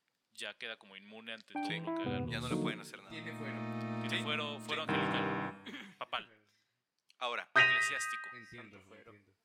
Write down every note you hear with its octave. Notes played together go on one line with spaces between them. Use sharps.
D4 G5
E3
E4
F2 G#2 C3 B3
D#2 B2
D3 F3 F#3 A#3 D#4 F#4
A#2 A3 D#4
C2 G2 D#3
D#6 G6 A#6 B6 D#7 F7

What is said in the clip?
ya queda como inmune ante todo Sí, lo que hagan los. Ya no le pueden hacer nada. Tiene fuero. Tiene Sí, fuero, fuero sí. angelical, papal, Ahora, eclesiástico. Entiendo, entiendo.